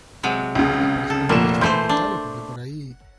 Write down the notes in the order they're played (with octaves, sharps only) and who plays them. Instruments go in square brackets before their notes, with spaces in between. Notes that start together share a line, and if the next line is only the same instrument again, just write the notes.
[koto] C3 F#3 G#3
[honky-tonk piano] C#2 C#3
[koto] A4
[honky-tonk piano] F1 A#2 E7 [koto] A#3
[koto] E3 A3 C5 [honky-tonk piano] C6 G6
[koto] D4